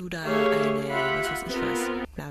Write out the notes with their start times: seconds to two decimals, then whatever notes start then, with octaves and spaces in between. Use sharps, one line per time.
0.24 A3 G4 G#4 C#5 E5 F5
0.90 F4 G4 E5 F#5 B5
1.48 B3 C4 F4 A#4